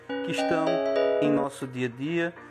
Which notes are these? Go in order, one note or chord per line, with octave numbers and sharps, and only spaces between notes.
C#4 B4
C#4 D#5 G5
G#4 C#5 E5
E5
G#4 B4 D#5
A#3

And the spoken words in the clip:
que estão em nosso dia a dia,